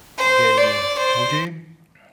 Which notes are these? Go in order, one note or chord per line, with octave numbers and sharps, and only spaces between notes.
C5
D5
C5